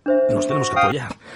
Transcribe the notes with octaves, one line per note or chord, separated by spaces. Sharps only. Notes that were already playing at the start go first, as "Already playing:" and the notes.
D4 C5 E5
F#4
F5 G5 D#6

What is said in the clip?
Nos tenemos que apoyar.